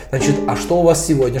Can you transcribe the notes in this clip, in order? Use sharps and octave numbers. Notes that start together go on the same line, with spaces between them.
G#3 D4 G4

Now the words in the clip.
Значит, а что у вас сегодня?